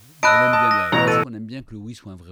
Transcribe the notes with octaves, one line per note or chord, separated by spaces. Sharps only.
D#5 A5 B5 E6 F#6 D7
A5
A#6
A1 B2 A#5
A4 D#7